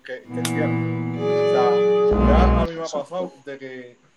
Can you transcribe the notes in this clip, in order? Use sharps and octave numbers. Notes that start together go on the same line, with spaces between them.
A#2 E3 B3
F#3 G#4 D5
B1 F#3 G#3 A#3